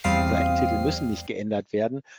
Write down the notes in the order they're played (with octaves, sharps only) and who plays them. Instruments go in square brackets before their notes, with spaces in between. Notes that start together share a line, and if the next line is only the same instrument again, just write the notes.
[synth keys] E2 G3 C4 F5 D#6 C7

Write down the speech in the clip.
Seitentitel müssen nicht geändert werden,